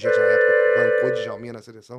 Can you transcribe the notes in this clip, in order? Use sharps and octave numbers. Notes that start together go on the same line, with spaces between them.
A4 B4 C5 D5